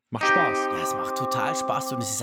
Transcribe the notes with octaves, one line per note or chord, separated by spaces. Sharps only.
C4 D#4 G4 G5 D6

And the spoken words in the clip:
macht Spaß. Ja, es macht total Spaß und es ist